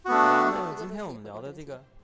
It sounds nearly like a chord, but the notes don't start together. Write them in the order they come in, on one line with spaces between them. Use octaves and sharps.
F#4 B3 A3 D4